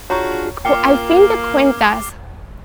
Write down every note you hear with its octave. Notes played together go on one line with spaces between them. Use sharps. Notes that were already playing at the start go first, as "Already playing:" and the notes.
D4 F4 F#4 G#4 C#5 A#5 C#6
A#3 F4 G5 D6 F6 C7